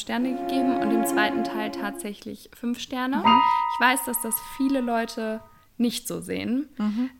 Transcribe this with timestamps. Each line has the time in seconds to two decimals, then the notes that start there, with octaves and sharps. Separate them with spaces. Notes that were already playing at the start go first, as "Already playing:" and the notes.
0.22 C#4 F4
3.24 A#5 B5 D#6 C7 F7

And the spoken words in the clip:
Sterne gegeben und dem zweiten Teil tatsächlich fünf Sterne. Mhm. Ich weiß, dass das viele Leute nicht so sehen, mhm.